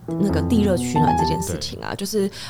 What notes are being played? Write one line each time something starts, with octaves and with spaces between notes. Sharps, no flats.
E3
F2
B2
B2
E2 A5
G#5
G3 A5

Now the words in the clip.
那个地热取暖这件事情啊，就是